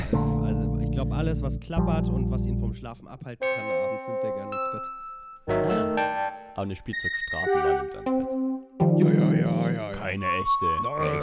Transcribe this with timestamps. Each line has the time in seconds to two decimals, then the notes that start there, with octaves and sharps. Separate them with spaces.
0.13 A#1 A#2 D3 A3
1.77 A#1 F3 G3
3.42 C4 C5 C#7
4.52 E6
5.48 G#1 D#3 F#3 E5
5.70 A3 E6
5.97 D5 G5 A5
6.93 A#6
7.44 G4 F#5
8.06 C4
8.80 D#3 F3 G3
10.18 C#6